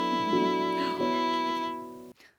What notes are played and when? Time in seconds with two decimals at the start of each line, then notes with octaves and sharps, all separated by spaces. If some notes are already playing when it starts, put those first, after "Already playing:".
Already playing: F#3 B3 D4 E4 F#4 A4
0.32 F#3 B3 D4 F#4 A4
1.00 B3 E4 F#4 C#5